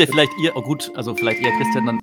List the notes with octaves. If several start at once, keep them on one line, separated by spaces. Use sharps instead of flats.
D4 C6 C7
D4
F4
F4
D7
C7
A3 A#5 A#6
A3